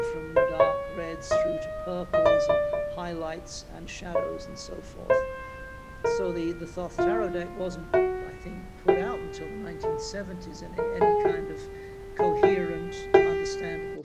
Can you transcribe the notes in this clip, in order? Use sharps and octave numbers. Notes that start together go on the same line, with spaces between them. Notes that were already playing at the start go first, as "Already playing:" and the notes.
Already playing: A#4
C5
C#5
D#5
D#5
D5
D5
D5
C#5
C5
A#4
F4
F#4
G4
A4
A#4
G#4
G4
G#4
G4
G4